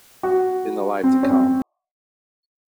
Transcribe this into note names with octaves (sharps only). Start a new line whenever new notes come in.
F#4
C4
C#4
C4